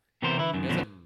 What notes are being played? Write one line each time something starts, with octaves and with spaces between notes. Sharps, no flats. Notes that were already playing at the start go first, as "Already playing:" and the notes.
C3 E3 B3 C4 A#4 C5
E3 E4
F#2 D#3
F#2 B2 D3 D#3 F3 F#3